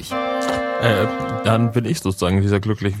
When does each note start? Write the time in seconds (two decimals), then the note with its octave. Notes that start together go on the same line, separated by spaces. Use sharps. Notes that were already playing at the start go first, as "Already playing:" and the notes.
0.12 A#3 C4 D5